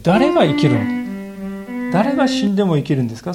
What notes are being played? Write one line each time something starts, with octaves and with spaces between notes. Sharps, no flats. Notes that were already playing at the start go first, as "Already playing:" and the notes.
F4
D4
B3
G3
G3
B3
C4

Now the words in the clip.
誰が生きるんだ？誰が死んでも生きるんですか？